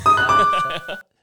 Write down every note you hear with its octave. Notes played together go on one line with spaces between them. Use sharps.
D#6
F#6
D6